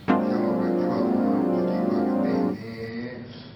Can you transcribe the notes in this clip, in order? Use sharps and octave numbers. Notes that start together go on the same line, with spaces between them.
F#3 G#3 A#3 C4 D4 F4